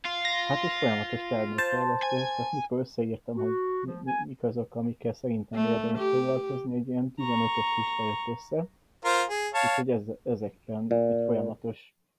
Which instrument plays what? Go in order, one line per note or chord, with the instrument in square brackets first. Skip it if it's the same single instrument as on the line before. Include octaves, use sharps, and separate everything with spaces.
[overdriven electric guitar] F4
[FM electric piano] A#6
C5 A5
[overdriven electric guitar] G#5
[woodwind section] F#4
F3
G#5
[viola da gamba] A3
G4
[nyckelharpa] A#5 C#6
[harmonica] F4 A#4 C5
G#4
C#5 F5 A5
[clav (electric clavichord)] A#2